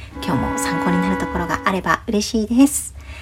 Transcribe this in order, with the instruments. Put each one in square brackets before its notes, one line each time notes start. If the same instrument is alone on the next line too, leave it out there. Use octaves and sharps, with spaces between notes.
[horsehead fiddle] C#4 B4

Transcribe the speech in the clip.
今日も参考になるところがあれば嬉しいです。